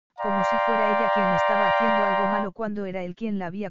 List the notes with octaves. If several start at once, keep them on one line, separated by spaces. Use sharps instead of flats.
D5 F5 G5 A#5 C6